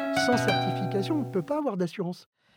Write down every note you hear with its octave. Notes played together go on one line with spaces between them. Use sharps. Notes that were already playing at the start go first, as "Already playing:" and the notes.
Already playing: C#4 E5
F#5
B2
G5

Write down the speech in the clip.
sans certification, on ne peut pas avoir d'assurance.